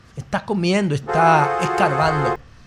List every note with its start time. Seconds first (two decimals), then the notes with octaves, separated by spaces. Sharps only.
1.08 F4 F#4 G#4 A4 C5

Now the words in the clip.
está comiendo, está escarbando.